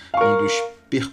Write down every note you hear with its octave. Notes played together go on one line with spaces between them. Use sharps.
A#4 F5 C#6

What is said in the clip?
um dos